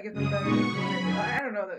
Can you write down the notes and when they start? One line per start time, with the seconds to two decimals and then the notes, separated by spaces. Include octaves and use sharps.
0.13 F#2 C#3 G#3 D#6
0.42 A#2 G#3 B3 D#4 C#6
0.71 C#3 F#3 C#4 B5
0.99 F#2 D#3 F#3 G#5